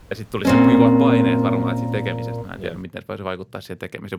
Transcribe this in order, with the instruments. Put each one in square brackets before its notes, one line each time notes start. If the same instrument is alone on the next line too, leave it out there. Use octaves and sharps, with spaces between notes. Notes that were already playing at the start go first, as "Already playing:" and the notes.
[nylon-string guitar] A#2 C4 C#4